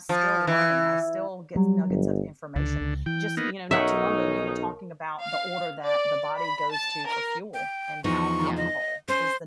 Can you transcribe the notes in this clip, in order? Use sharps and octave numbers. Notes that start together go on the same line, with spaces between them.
F3
E3
F#3 G3
G1
C#2 D3
C#2
E3 G5
A#3 B3 D#4
B1 C#4 D#4 A#4 C#5 E5 F#5
F5
D5
B5
A5
A#4
G5
E2 F3 D#4 C#6
D#5
C#4 C5